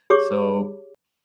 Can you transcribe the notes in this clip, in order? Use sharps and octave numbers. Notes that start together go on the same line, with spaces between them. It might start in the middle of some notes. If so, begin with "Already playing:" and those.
G4 G#4 C#5 D6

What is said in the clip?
So